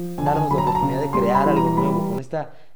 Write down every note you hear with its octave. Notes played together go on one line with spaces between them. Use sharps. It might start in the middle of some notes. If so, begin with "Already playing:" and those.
Already playing: F3
D3 G#5
A5
G#5
F#3 B5
A#5
A5
A#5
C#3
G3 C6
B5
E3
A#5
A#5
G3 B5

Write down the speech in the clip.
darnos la oportunidad de crear algo nuevo con esta